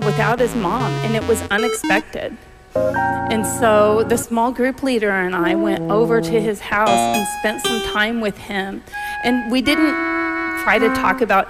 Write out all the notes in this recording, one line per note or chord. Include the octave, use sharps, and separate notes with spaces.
D3
A1
C#3
F2
A4
D#4
F2 A#2 C#4 C5 D#5
G5 A#5 G6
E4
E3
A#2
G#5
G4
G#5
E4 F#4
C4